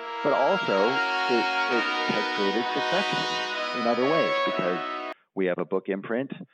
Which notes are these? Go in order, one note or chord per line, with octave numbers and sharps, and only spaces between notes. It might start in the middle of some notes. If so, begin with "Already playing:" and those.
Already playing: A#3 E4 A#4
A#3 C#4 F#4
B3 D#4 F#4 A#4
B4
G#3 D#4 F#4
B3 E4 D#5
C#5
B3 D#4 F#4 E5